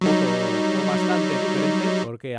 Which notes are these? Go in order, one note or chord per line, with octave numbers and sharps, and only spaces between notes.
F#3 G3 D#4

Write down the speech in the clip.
poco o bastante diferente porque